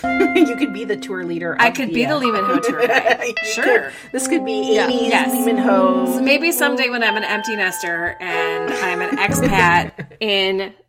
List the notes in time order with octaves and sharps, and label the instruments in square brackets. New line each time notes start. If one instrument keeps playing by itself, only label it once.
[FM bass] C4 [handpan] F5
[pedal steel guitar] B4 D6 D#6
[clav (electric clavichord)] E5
[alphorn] C4
[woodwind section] A3 B3
[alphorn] B3
[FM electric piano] A5 G6
[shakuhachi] G#4 [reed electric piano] B4 F#5
[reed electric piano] E2 G#2 C#4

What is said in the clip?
you could be the tour leader. I could the, be the Lee Min Ho tour guide. sure. Could, this could be Amy's yeah. yes. Lee Min Ho. So maybe someday when I'm an empty nester and I'm an expat in